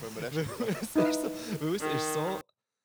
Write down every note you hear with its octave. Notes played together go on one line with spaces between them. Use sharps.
D#4 E4 B4
D#3